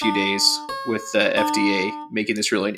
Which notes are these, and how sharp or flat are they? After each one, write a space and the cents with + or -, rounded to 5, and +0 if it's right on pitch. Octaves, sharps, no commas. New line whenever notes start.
D4 +30
C#5 -35
D4 +35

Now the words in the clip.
few days with the FDA making this ruling.